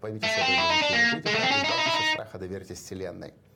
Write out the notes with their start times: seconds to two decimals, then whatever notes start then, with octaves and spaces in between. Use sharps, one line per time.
0.24 A3
0.41 C4
0.58 E4
0.70 D#4
0.81 D4
0.93 A#3
1.26 G#3
1.35 A3
1.43 C4
1.51 C#4
1.64 D#4
1.69 E4
1.78 D#4
1.86 E4
1.94 D#4